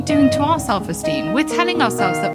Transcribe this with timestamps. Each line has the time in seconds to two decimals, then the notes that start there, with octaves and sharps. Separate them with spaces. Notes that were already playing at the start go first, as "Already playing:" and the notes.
Already playing: F#1
0.08 G#1 D#5
0.32 G#1
0.56 C#2
0.80 G#3
1.03 D#4 D#5
1.27 D#4
1.50 A#3
1.75 B2
1.98 D#3 F5